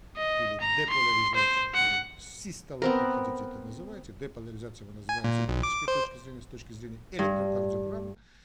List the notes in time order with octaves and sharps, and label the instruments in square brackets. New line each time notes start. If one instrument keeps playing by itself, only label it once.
[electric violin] D#5
A#5
C6
C5
F#5
[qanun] B3 C4 A#4
[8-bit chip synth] G#5
A#2
B1
D6
C5
[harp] G2